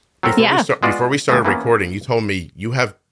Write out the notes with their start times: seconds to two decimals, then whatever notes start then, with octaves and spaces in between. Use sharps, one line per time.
0.23 F#3 C4 A4 A#4
0.83 G#3 B3 F4 F#4 D5
1.29 D#2 G#3 A3
1.45 E3 A#3 B3 C#4